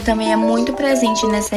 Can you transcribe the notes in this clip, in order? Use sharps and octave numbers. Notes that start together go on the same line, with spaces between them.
E4
E4
D5
G4
G5
E5
B5
A4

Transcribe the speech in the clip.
também é muito presente nessa